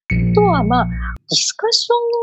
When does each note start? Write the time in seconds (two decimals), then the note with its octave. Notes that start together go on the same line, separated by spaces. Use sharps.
0.10 A#1 C#7